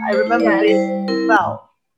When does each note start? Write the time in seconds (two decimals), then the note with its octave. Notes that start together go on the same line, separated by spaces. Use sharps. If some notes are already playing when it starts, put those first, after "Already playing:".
Already playing: A3
0.13 C5
0.27 E4
0.40 D5
0.67 G3 C5
1.08 C4 E4 A#4